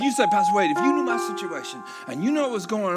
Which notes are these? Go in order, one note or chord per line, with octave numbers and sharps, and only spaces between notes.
G#5
F4
G4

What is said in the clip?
You said, Pastor Wade, if you knew my situation and you know what was going